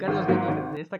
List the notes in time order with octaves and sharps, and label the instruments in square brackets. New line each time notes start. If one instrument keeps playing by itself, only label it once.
[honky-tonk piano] G#1
G#2 F#3 A#3
G#1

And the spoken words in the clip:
Carlos Dengler en esta